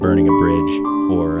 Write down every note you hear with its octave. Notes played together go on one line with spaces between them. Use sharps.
A3 D4 G4
B5 C#6
A3 D4 G4 C6 D6